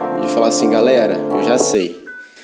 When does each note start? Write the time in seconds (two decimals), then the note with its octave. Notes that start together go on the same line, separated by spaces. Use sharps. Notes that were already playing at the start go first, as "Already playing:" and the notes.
Already playing: D3 F3 A3 A#3 C4
0.59 D3 F3 A3
1.30 D3 F#3 A3 B3 C#4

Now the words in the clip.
de falar assim, galera, eu já sei.